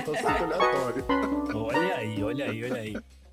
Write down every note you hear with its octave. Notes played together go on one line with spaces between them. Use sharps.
G#4 A4 F5 F#5 A5 A#5
F#4 B4 D#5 G#5 A5 C#6
C#4 B4 A5 B5 C6
D4
B4 D5 A#5
D4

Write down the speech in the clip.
assunto aleatório. olha aí, olha aí, olha aí.